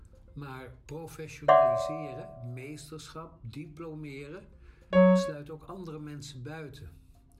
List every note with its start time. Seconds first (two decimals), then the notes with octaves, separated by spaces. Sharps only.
1.48 C#5 D5 E5 F#5 C6 D6
4.93 F#3 C#5